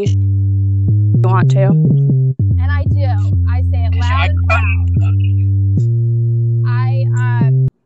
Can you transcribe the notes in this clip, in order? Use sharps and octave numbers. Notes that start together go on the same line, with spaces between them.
G2
G#2
A#2
C3
D#3
C3
C#3
C3
G2
F2
F2
G2
F2
G2
A#2
C3